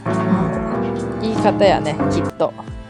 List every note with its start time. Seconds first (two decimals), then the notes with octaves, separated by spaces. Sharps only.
0.06 A1 A2 F#3 A3
0.70 A#2 G3 B3
1.35 A#1 G#2 D#3 G#3
1.99 G1 G2 D3 G3 C4